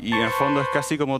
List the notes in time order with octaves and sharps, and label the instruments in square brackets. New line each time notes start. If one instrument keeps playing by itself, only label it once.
[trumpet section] B4 C5 [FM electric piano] A5 C#6